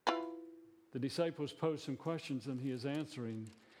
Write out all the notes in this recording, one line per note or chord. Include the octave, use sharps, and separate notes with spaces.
E4 F4 B4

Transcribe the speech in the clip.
The disciples pose some questions and he is answering.